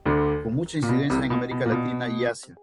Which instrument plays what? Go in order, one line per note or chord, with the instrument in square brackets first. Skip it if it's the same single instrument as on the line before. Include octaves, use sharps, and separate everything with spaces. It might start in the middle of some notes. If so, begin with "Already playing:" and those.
[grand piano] D2 D3
A#2
B2
C2 C3
B2
B2
A#2
B2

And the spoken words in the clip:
con mucha incidencia en América Latina y Asia.